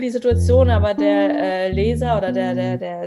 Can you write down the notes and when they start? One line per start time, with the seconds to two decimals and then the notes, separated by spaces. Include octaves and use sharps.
0.31 F2
0.98 D4
1.72 D#2
2.27 B2